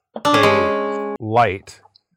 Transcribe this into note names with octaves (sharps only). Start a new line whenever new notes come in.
D4
C#4
G#3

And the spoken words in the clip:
a light